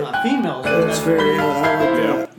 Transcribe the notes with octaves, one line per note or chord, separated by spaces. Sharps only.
G5 G#5 F#6
D2 A3 D5 F#6 D#7
G3 B5 B6 G7
F5 A5
E5 F5 B5 G6 G#6 C7
E4 C5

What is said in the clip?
Not females. That's, fair. Yeah. I like Yeah. that.